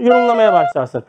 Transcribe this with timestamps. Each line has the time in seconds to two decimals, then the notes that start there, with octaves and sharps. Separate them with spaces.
0.10 F5
0.34 E5
0.50 F5